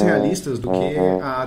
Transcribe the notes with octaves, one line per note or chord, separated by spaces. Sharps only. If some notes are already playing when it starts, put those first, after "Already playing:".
Already playing: G#2
F#2
F#2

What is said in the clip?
realistas do que a